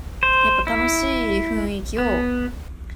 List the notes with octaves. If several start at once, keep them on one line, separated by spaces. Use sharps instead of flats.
C5
E4
B3